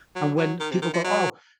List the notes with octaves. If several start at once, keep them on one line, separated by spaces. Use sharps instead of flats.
F#3
F#3
D#3
C3
D#3
F3
F#3